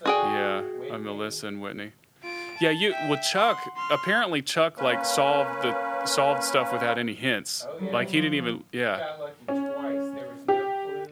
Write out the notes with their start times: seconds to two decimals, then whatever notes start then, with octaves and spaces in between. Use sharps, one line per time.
0.06 F#4 G#4 G5
2.23 F4 D7
2.58 A5
2.90 E5 G5
3.34 F#5 C6
3.76 C6 F6
4.78 A#3 C#4 B4
7.78 F#3 G3
8.12 F3
9.48 C#4
10.48 G4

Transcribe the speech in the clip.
Melissa, Yeah, uh, Whitney. Melissa and Whitney. Yeah, you well Chuck apparently Chuck like solved the solved stuff without any hints. Oh, yeah. Like he didn't even yeah. Got lucky twice. There was no clues.